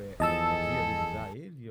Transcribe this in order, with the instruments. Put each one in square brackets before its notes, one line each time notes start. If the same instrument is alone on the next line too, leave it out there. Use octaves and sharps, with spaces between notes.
[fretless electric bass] E2 F3 [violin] G#4 A4 [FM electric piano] D#5 A5 E6